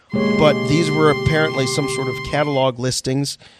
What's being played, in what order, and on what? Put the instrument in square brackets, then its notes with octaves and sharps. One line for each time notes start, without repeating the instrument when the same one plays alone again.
[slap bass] B2 D3 E3 [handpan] G#3 A#3 C#5 [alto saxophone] G4 [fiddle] C6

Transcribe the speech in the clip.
but these were apparently some sort of catalog listings